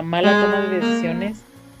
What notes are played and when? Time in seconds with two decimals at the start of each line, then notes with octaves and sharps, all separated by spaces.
0.23 G#3
0.81 A#3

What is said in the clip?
mala toma de decisiones